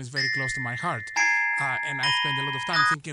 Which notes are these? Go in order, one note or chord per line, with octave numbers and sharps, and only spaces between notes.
A6 A#6 C7
G#5 A#5 G#6 A6 C7 D7
B5 A#6 D#7 G7
D#6 F#6 G#6 A#6